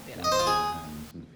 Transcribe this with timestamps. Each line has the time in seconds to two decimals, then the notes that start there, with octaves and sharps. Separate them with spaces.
0.24 D#5
0.32 C5
0.39 F4
0.47 G#4